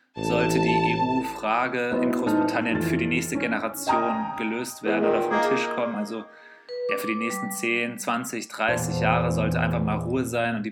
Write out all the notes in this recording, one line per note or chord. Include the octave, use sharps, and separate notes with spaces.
A1 A5
F#3 B3 E4 B4 C5 D#5
A2 D#4 A5 F6
F2 E3 A6
C#4
D#5 G5 G#5 A#5 D#6 F6
E2
A#2 D#3
A#3 D#4 G#4
B4
D6
G3
E2 A#2 E3 C5 A5